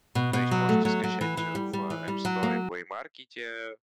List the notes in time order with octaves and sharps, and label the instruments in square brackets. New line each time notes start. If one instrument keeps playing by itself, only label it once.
[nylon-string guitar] B2
B2
F#3
A3
F#3
F#3
E3
E3
G3
G3
E3
G3
F#3
A#3